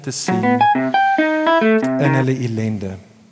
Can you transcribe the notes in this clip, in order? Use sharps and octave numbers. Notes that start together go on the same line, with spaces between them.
F#3
B3
G#5
C3
G5
D#4
E4
A3
C3
D#3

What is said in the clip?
te sien in hulle ellende.